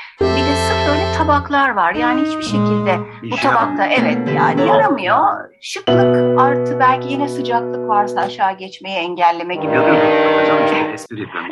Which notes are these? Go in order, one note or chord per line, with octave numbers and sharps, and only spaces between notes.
F2 G4 A4 C5 E5
D#4
A#2 G#3
E5 G#5
D4 D#4
B2 A3 A#3 F4 D5
D3 E3 G4 E5
E4 A4 C#5 F#5 A#5
B2 B3 E5 F#7
G2 D#3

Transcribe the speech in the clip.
Bir de sırf öyle tabaklar var. Yani hiçbir şekilde bir bu tabakta yaramıyor. evet yani yaramıyor. Yani. Şıklık artı belki yine sıcaklık varsa aşağı geçmeyi engelleme gibi. Yarıyordur mutlaka canım işte espri yapıyorum.